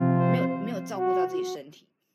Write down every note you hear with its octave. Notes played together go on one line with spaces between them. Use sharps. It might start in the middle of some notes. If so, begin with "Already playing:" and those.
Already playing: C3 F3 C4 F4
C5
F#4